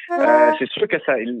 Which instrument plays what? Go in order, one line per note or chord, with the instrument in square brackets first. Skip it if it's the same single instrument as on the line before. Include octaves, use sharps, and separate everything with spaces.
[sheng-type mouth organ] F4
C#4
D#4